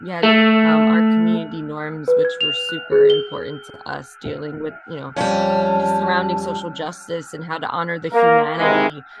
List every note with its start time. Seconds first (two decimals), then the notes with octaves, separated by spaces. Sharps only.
0.23 A3
2.08 B4
2.25 G#6
2.41 F7
2.69 F#6
2.92 G#4
3.10 G7
5.16 F2 G3 C#4 A5
8.12 A#3 A#4
8.58 G#2 C3 D#3 E3 G#3